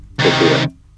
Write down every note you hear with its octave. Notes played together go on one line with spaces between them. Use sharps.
C2 D#3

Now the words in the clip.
sociedad.